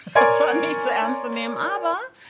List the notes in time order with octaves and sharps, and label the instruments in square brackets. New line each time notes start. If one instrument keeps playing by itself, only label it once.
[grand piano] A#4 C#5 D5 G#5 C6 G#6